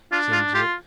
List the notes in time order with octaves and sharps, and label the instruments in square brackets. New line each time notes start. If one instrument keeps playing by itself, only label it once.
[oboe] D4 [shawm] F4
[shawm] F4
[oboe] F4 [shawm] G4